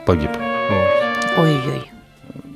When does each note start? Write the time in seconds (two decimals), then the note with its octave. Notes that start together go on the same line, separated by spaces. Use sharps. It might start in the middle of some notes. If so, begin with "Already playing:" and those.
Already playing: E4
0.08 D3 A#4
0.24 A#3
0.39 A#3 C#5
0.54 B2
0.70 D4
0.85 B2
1.01 A#3 D5
1.16 A#3
1.32 F#4
1.46 E3
1.62 D3